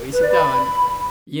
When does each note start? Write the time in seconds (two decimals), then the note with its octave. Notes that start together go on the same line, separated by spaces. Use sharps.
0.13 B4
0.23 D5
0.32 B5